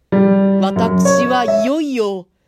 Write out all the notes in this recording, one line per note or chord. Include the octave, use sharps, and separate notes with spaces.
G3
F#2
C#5
E5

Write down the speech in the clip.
私はいよいよ